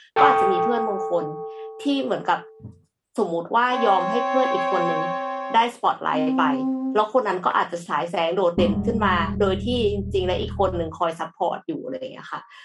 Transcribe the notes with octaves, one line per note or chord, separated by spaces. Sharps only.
A4 G5 C#6 D#6 F6
C4 C#5
C4
D#1 F#2 G3 G#3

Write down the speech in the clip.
ก็อาจจะมีเพื่อนบางคนที่เหมือนกับสมมุติว่ายอมให้เพื่อนอีกคนนึงได้สปอตไลท์ไป แล้วคนนั้นก็อาจจะฉายแสงโดดเด่นขึ้นมา โดยที่จริงๆ แล้วอีกคนหนึ่งคอย support อยู่อะไรอย่างเงี้ยค่ะ